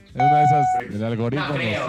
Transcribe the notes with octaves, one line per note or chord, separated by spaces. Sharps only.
F#5